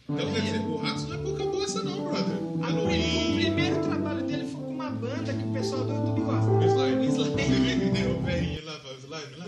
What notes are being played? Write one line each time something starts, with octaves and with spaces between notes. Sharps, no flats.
D3
G2
A3
A3
A3
D3
D2
D2
G4
G4
G4
G3
D3
D4
G3
E3
E3
E3
E3
E2
E4
E4
G2
E4
D3
E4
G2
E4
C4
D3
D3
C4
C4
A2
C4
A2
A2
A3
G4
A2
D4
A2
A2
A2
G4
G4
C4
C4
D3
D3
C2
C3
C3
G3
C2
C2
E2
D3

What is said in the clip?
Então, quer dizer, o Ratos não é pouca bosta, não, brother. A Halloween. o primeiro trabalho dele foi com uma banda que o pessoal do YouTube gosta. O Slime. O Slime. Você viu que tem o velhinho lá, o Slime lá?